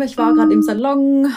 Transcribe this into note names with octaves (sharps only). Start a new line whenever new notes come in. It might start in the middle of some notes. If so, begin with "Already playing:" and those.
D#4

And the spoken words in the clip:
Ich war gerade im Salon.